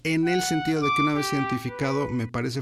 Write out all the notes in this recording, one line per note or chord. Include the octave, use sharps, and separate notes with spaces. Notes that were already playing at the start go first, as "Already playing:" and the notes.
F#5
D6
G4
B4